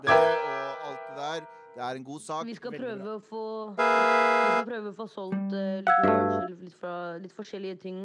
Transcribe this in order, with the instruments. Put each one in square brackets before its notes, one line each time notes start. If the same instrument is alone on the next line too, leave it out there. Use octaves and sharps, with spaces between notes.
[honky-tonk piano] A#4 B4 E5 G5 D6 G#6
[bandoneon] A#3 G#4 B4 E5 F5
[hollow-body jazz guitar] G3
[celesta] F5 E6 G#6 [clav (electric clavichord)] F#5
[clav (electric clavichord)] G2 A3 [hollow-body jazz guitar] D4 F#4 E5